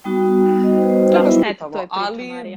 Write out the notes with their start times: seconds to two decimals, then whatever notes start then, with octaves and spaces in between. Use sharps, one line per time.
0.04 G3 B3 D#4 F#4 G5
0.64 D#5
0.72 C5
0.82 B4
0.90 C5
1.24 F#3 B3 E4 E5